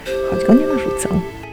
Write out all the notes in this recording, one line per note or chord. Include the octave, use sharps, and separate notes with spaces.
G4 C5